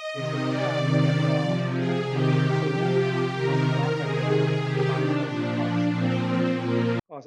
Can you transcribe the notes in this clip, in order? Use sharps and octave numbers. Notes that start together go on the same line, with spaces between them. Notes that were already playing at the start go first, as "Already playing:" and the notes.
Already playing: D#5
C3 D#3
D5
C3 D#3
C3 F3
G#4
C3 D#3 G4
C3 F3
C3 D#3 A#4
C3 D#3 G#4
C3 D#3 G4
D4
A#2 F3
A#2 F3 C4
C4
A#2 F3 A#3